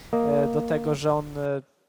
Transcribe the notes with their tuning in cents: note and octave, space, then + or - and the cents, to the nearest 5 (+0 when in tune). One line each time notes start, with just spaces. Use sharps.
A#3 +0 D#5 +0